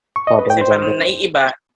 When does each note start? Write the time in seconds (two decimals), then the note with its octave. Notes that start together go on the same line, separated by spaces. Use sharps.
0.16 C#6
0.27 D#5
0.39 B4
0.50 G5
0.61 C5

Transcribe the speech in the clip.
Sobrang Kasi parang gender. naiiba.